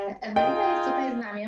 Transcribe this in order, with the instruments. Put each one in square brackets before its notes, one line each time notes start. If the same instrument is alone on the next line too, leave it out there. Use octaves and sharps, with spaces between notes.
[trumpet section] D#4 F4 G#4 [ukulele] D#5 [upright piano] G5